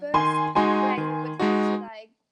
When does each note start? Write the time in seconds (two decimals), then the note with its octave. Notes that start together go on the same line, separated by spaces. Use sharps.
0.14 D#3 G#5 C6
0.55 G#3 D#4 F#4 G#5 C6
0.98 D#3
1.39 G#3 D#4 F#4